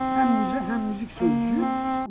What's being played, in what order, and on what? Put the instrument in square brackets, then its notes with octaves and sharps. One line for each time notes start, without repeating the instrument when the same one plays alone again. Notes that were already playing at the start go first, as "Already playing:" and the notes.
Already playing: [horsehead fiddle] C4
A#3
C4